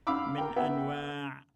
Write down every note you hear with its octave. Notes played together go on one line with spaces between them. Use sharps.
F#2 F5 B5 D6 E6
A#4 G5
B3 F#4 E5 G5